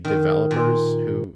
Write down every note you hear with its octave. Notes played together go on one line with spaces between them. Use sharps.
D#3
A#2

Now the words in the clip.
developers who